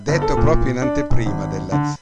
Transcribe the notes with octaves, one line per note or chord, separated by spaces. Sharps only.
G1
A4
A#2
D4
B1
G#1
D3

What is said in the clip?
detto proprio in anteprima del,